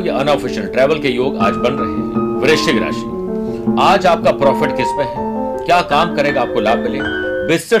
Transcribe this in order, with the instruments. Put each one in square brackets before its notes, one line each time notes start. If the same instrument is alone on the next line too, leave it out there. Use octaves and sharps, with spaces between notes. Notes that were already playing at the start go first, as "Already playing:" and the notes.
Already playing: [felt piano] A3
D4
G4
A3
A3
D4
G4
A3
[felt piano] A#2 [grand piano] D#6
[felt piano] A3
[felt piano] D#4 [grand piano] D#6
[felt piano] A#2
[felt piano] A#2 [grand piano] D#6
[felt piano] A3
[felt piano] D#4 [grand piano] C6
[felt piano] A#2
A#2
F#3
A3
A#2
A#2
F#3
A3
A#2
[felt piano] A3 [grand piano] A#5
[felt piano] C4
[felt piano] G4 [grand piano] A#5
[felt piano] D5
[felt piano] A3 [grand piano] A5
[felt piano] C4
G4
D5
[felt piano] A3 [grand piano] G6
[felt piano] D#4
[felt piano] F#4 [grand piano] A6
[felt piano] C5
[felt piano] A3 [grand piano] A6
[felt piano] D#4
[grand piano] F#6
[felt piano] F#4 [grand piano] G6
[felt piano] C5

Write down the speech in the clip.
या अनऑफिशियल ट्रैवल के योग आज बन रहे हैं। वृश्चिक राशि। आज आपका प्रॉफिट किसमें है? क्या काम करेगा आपको लाभ मिले? बिस्तर